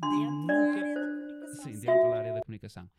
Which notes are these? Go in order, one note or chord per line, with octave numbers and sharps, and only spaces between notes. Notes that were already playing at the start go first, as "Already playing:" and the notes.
D4 C6
D4 D5
C5
C5
F#4 E5